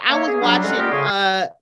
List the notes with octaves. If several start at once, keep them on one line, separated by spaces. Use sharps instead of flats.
A#3 C#5 E5
G#4
F#3 G3 D4
C3 G#3 C#4 F4 F#4 A4
G3 B3 F4 G4 A#4 F6
A2 C#3 G#4 G#5 C6 C#6